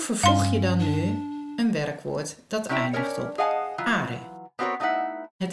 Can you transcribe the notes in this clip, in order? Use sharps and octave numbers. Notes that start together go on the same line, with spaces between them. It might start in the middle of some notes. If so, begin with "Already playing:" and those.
G2 C#4 F5 C6
D4
C3 C#4 E4 E5 G5
C#4 D4 A#4 C#5
G#4 D#5 F5 F#5 G#5 A5
E3 F#3 F4
B3 C4 F#4 A#4 C#5
A3 D#4 E4 E5 F#5